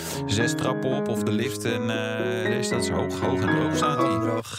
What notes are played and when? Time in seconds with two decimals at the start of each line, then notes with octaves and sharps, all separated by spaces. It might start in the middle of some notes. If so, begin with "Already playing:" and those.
Already playing: E2
0.15 C#3
0.40 D#3 G#6
0.66 G#3
0.91 G#3
1.17 G#2
1.43 G#2
1.68 B3
1.94 B3
2.19 F#3
2.45 G#3 A#6
2.71 F#2 B6
2.96 F#2
3.22 F#2
3.47 D#3 G#6
3.73 B3
3.82 D#6
3.99 E4 C#6
4.25 B3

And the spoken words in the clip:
zes trappen op of de lift. En eh, dus dat is hoog, hoog en droog staat Hoog hij. en droog.